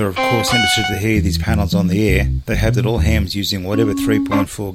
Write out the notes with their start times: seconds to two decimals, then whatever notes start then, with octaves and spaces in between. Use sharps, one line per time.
0.16 C4
0.49 F#5
1.16 E2
1.48 E2
1.72 F3
2.09 C2
2.52 G1
2.68 B2
2.97 D#2
3.74 C#4
4.32 C#4 D4 C5